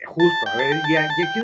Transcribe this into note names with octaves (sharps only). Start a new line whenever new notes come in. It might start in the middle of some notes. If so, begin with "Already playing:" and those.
A5
G5
A5
G5
A5
G5
A5
G5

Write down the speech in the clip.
justo, a ver, y aquí es